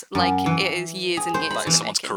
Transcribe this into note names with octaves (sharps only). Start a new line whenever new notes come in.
F#2
E3
G#4
C5
B5
E3